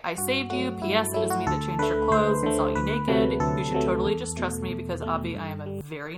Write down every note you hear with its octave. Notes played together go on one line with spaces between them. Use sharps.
G2 F#4
F#3 A3 F#4
G2 E4
F#3 A3 E4
F#4
D2 A4
D3 A3 B4
D2 C5
D3 A3
D2 B4
C3 F#3 A3
D2 A4
C3 F#3 A3
E2
B2 A3
E2
B2 A3
G2
G3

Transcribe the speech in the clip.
I saved you. P.S. It was me that changed your clothes and saw you naked. You should totally just trust me because, Avi, I am a very